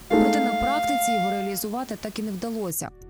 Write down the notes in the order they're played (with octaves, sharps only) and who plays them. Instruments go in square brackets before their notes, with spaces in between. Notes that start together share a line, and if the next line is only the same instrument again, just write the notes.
[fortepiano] G#3 A3 D#4 [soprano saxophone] F5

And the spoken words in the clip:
Проте на практиці його реалізувати так і не вдалося.